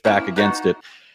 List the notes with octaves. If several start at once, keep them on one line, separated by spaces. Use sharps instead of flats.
A#3 C#4 E4
B3 D#4 F#4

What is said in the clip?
back against it.